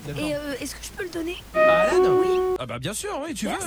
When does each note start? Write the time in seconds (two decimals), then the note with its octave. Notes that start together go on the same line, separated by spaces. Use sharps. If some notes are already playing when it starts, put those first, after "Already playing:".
1.56 D#5
1.95 F#4